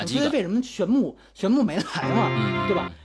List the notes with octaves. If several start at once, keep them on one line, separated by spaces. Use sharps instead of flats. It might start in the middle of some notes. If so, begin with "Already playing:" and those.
C3 F4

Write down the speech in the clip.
打击所以为什么玄牧玄牧没来嘛？嗯嗯对吧嗯？